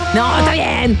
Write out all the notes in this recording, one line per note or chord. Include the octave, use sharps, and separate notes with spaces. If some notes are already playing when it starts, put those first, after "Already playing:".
Already playing: F4
D#4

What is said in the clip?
No, está bien.